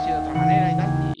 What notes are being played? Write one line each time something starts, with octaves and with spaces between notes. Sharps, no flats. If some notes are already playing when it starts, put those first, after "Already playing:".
Already playing: D#2 E5 F#5
C#3 E3 F#5
D#2 G#5